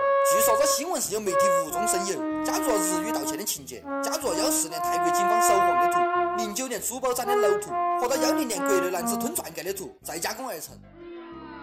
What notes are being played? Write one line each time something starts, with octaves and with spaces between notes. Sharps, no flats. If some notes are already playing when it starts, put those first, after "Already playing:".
Already playing: C#5
C#5
F4
D#4
C#4
D#4
F4
G#4
F4
D#4
C#4
A#3